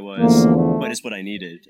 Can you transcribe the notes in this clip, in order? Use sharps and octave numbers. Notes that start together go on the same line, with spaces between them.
E2 D3 F3 A3 A#3
A3